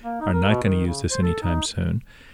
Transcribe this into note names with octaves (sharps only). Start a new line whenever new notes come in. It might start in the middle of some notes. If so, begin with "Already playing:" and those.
A#3
D#4
A#4
B2
D#3
C#3
C5
A4
D#4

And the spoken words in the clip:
are not going to use this anytime soon,